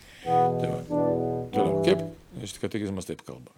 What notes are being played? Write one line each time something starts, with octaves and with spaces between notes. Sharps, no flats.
E2 B2 B3
E2 B2 D4
G2 E3 B3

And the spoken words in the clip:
Tai va. Toliau, kaip Katekizmas taip kalba.